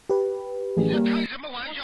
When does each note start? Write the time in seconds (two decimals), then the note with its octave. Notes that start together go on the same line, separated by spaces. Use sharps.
0.10 G4 B4
0.77 A1 G#4
0.92 G3 A#3